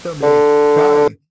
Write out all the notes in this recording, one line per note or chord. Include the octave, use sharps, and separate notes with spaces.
D3